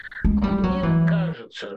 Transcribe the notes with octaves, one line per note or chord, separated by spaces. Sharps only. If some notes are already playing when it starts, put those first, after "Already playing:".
G#3
G3
F#3
E3